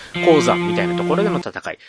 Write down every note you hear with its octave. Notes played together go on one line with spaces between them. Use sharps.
F3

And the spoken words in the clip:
鉱山みたいなところでの戦い。